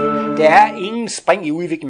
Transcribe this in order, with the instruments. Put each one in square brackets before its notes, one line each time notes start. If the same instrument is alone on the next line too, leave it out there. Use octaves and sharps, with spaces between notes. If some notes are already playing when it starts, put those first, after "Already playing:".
Already playing: [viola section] D3 A3 D4 A4 [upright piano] E6